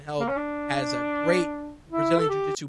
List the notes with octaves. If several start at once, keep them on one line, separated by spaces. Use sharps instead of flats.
A#3
C#4
D4
E4
A4
G4